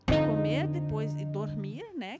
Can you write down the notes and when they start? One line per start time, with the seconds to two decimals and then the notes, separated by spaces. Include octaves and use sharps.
0.08 F2 D3 D#4